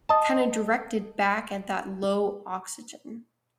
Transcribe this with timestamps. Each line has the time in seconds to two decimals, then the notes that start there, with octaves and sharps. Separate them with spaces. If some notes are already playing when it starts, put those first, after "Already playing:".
0.09 D#5 A5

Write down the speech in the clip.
kind of directed back at that low oxygen.